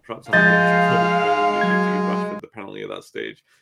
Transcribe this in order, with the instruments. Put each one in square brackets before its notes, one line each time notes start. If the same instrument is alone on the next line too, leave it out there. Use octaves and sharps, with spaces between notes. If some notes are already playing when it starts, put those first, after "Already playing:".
[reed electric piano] F3 G6 [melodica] G#3 [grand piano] D#5 A6 [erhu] F5
[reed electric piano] F#3 G#6